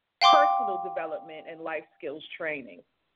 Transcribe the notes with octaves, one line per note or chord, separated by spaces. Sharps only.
F5 G5 C6 D6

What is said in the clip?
personal development and life skills training.